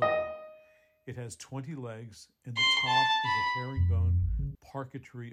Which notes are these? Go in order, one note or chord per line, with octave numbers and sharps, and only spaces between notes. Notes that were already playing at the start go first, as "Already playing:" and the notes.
D#5
C6
A5
B5
F2
A1
C#3